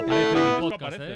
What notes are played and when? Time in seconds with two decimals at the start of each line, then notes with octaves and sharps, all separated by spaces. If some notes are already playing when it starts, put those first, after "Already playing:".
Already playing: E4
0.11 A3
0.35 E3 G3 B3